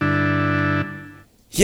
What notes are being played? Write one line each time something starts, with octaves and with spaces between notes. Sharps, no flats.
G2 D3 D4 E4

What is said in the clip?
Y